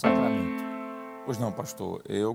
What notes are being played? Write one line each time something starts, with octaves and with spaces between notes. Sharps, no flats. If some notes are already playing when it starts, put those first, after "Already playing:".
A3 C4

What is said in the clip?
sacramento. Pois não, pastor. Eu